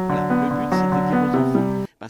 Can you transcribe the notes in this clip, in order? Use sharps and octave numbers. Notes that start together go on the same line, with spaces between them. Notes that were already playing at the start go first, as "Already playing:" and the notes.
Already playing: F#3
D3
B3
D3
F#3
D3
B3
C3
G3